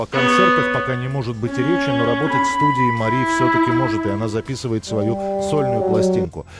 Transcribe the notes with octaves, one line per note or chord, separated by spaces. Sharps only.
B3 C#5
C#4
B5
E4
G3
F#3